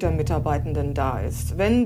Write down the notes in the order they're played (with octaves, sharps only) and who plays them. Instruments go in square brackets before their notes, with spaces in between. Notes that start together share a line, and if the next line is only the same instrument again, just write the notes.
[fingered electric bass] D#1 E2 A#2 C#3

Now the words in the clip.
der Mitarbeitenden da ist. Wenn